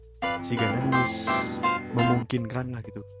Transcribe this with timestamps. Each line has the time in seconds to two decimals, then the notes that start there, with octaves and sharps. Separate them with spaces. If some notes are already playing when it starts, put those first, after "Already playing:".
0.22 F2 B4 D5 F5
0.39 F2
0.57 G2 B4 D5 F5
0.69 F2 A2
0.81 F2 A2
0.92 C5 E5 G5 D6
1.27 G2 B2 C5 E5 G5 D6
1.63 F4 C5 F5
1.98 A2 C3 F4 C5 F5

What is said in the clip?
Si ganang geus memungkinkan lah gitu.